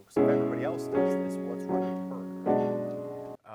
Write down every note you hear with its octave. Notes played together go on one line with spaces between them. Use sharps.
B2 G#3 C#4 E4 G#4
F#3 C#4 G#4
F#3 C#4 F#4
B2 G#3 D4 F#4